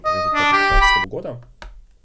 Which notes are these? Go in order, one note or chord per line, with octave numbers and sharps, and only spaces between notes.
D#5
D4
G4
B5